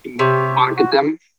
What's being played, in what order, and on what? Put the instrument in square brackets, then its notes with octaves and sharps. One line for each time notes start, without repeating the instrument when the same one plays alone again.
[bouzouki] C3 [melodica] G4 C#5 E5
[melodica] F#4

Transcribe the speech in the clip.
tím marketem.